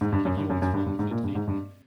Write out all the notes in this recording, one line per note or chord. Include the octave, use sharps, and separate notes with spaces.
G#2
G2
F#2
G2
F#2
F#2
G2
G2
G#2
A#2
G2
G#2
G2